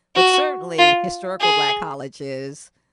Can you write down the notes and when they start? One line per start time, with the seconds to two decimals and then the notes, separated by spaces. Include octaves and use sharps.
0.16 F#4
0.79 F4
1.41 G#4